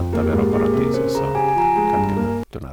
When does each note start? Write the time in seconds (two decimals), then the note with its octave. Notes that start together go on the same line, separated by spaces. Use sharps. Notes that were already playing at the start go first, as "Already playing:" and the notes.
Already playing: F2
0.13 A#3 G#4
0.23 G4
0.33 G#2 F4
0.43 G4
0.53 A#3 G#4
0.74 C3 A#4
0.94 C#4 C5
1.15 C#3 A#5
1.35 G4 G#5
1.48 G#5
1.56 F3 A#5
1.62 G#5
1.76 G#3 A#5
1.96 G2
2.16 A#3